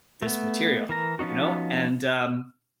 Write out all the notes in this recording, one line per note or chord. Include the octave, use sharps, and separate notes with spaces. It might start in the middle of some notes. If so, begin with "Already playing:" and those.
A3 B3
E3 A#4 A#5
F3 B3 C#4 D#4 F#4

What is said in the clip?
this material, you know? And um,